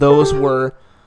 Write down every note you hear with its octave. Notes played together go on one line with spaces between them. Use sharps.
A4
G4